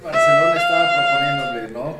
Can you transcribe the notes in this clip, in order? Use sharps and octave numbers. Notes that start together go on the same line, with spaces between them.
E5
F5